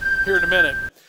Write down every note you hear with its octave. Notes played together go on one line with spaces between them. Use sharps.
G6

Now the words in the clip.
here in a minute.